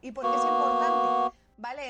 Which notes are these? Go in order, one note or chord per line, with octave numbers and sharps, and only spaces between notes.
A#3 B3 F#4